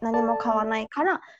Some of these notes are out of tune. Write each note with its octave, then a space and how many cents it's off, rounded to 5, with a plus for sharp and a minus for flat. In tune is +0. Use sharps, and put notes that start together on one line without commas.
A4 +10 D5 +0 A5 +0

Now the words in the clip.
何も買わないから、